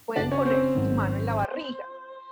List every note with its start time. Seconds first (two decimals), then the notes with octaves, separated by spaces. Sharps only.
0.16 G#1 F#2 C#3 D4 D5
0.31 C#4 C#5
0.45 C4 C5
0.75 A1 G#2 D#3 F#3 B3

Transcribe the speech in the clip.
Pueden poner su mano en la barriga